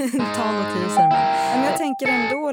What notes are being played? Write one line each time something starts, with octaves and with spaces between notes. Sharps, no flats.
G#3 D#4
G5
E4 A#4
A4 G#5 C#7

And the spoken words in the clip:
Ta notiser. Men. Ja, men jag Eh, tänker ändå